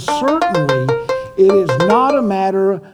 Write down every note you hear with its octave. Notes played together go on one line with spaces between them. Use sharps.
D4
D#4
F4
C5
C5
A#4
C5
D5
C5
C5
A#4
D5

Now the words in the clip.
certainly, it is not a matter